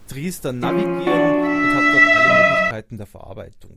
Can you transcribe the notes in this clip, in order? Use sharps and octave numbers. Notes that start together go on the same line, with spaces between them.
F3 C#4
D4 F#4
E5
F#2 D#5